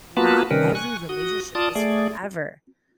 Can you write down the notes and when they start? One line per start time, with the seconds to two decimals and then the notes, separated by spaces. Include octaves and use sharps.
0.17 A#3 B3 F4 F#4 B4 A5
0.51 C3 D#3 G3 C#4 A#4 B4
0.75 G#5 C#6 F#6
1.09 F#4 D#6
1.55 F4 D5 A5 D#6
1.75 A3 G#4 D5